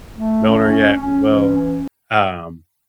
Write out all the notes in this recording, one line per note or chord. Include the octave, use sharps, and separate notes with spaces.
A3
C#4
C#4
C#4
E3
C#4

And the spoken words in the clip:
Milner yet. We will um,